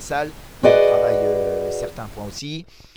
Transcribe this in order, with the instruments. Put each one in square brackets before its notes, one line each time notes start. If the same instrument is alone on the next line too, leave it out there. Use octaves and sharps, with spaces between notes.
[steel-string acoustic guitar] F#4 G#4 B4 D5 D#5 F#5